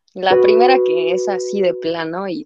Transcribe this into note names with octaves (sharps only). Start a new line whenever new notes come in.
F#4 B4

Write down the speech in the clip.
la primera que es así de plano y